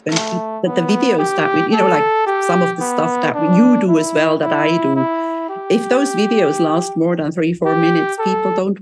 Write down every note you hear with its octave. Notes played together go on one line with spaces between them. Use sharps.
A3
B3
G4
A4
G4
B3
D4
E4
E4
E4
G4
G4
A4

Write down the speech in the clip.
when that the videos that we, you know, like some of the stuff that you do as well that I do if those videos last more than three four minutes people don't